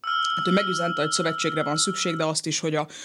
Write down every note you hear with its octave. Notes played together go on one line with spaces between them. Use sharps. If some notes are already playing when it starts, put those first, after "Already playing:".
E6 F6